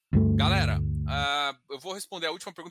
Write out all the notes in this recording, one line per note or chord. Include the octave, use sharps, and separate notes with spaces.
D2 G2 A3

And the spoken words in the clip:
Galera, uh, eu vou responder a última pergunta.